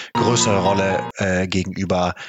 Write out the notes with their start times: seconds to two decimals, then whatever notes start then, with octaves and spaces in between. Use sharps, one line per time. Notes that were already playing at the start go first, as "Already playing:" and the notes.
0.15 A#2 F3 A#5
0.40 B5
0.65 A#5
0.90 G#5